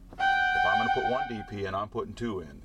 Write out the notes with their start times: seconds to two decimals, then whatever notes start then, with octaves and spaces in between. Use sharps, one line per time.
0.19 F#5 G5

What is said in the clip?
if I'm going to put one DP in, I'm putting two in.